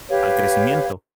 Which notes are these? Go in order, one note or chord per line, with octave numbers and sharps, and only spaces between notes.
G4 B4 C#5 F5